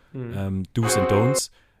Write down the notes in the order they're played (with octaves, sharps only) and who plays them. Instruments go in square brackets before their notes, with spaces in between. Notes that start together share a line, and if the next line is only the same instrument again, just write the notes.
[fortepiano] C4 F#4 G#4 [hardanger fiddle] C5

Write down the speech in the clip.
Mhm. Ähm, Do's and Don'ts